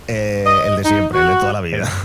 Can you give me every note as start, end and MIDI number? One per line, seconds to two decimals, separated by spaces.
0.46 0.75 75
0.84 1.06 63
1.14 1.49 66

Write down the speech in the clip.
Eh, el de siempre, el de toda la vida.